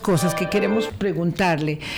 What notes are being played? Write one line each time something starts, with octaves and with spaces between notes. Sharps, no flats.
E3 D5 D#5 G5
D4 A4 C5 G5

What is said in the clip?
cosas que queremos preguntarle.